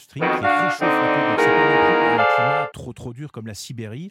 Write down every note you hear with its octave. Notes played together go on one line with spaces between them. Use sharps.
F2 B2 D#3
D4 F#4 F5
D3 C4 D4 D#4
E2 D#3 G#3 A#3 G#4 A#4
G#4 A4 C5 D5 F5